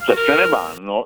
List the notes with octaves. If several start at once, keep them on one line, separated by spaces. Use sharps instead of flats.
F5
F#4
A#4